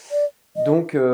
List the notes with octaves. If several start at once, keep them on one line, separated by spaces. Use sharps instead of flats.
D5
D#5